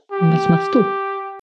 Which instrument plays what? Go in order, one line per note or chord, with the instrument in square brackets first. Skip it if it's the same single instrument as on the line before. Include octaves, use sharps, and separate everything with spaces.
[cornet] G4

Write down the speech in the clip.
und was machst du?